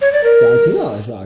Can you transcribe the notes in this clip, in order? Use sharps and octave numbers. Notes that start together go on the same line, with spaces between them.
C#5
D5
A#4